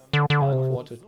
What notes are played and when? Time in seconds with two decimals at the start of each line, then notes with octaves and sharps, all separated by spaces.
0.13 D3
0.30 D3
0.41 C#3
0.52 C3